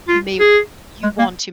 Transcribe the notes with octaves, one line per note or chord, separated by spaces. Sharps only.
F4
G#4
G#3
A#3